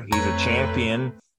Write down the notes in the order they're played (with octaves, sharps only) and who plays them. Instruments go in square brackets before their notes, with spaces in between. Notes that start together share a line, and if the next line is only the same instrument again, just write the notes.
[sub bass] F2 [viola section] A3 C4 B4 [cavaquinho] C#5 [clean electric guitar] A#5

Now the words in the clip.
He's a champion,